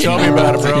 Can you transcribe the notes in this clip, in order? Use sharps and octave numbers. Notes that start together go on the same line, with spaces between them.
B2
D3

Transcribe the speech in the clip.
tell me about it, bro.